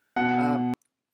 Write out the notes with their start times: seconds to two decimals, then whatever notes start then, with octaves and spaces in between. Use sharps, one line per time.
0.16 B2 F#5